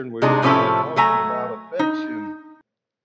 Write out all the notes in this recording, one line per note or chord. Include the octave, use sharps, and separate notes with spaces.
C3 G#3 D4 D#4 G#4
A2 C3 F3 C#4 E4 A4
F#3 A3 G#5 A#5
D#4